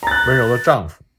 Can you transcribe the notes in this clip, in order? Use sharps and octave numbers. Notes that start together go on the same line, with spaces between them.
A#5 F#6 A6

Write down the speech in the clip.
温柔的丈夫、